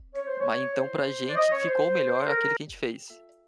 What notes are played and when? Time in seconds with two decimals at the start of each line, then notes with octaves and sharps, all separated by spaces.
0.14 C#5
0.27 C5
0.39 C#5
0.74 C5
1.29 D5
1.36 D#5
1.51 C#5
1.66 C5
2.23 A4
2.27 A#4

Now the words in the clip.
Mas então pra gente ficou melhor aquele que a gente fez.